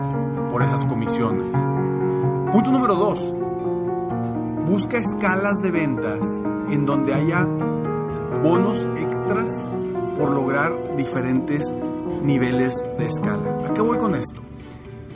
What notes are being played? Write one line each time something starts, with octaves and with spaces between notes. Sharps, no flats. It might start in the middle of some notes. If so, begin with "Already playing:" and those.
Already playing: C#3
A#3
A#3
C#3
C#3
A#3
F#3
C#3
F#3
F#3
C#3
F#4
F#4
F3
F3
F#4
F3
F#4
A#2
D#4
D#4
D#4
G#3
G#3
G#3
D#4
A#4
G#3
D#4
G#3
D#4
D#3
D#3
A#3
G#4
G#4
B2
A#3
B2
B2
F#3
B2
F#3
F4
B3
F4
B4
F4
F3
D#4
B3
D#4
F3
B3
B3
B3
D#3
G#3
B3
D#4
B3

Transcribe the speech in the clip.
por esas comisiones. Punto número dos, Busca escalas de ventas en donde haya bonos extras por lograr diferentes niveles de escala. ¿A qué voy con esto?